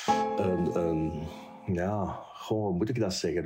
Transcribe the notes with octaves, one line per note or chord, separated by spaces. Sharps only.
A3 C4 G#5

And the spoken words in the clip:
een, een ja, goh, hoe moet ik dat zeggen?